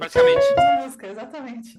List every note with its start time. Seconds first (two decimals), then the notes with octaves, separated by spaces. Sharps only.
0.16 B4
0.36 C#5
0.57 F5